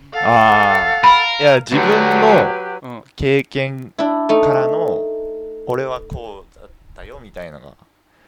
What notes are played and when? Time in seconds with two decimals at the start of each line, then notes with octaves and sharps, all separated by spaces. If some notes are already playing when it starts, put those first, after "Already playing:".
0.13 A4 F5 F#5
1.04 A#4 B5
1.72 D2 D3 F#3 G4 B4
3.98 D4 E4
4.29 A3 D#4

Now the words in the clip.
ああいや自分のうん。経験からの俺はこうだったよみたいなのが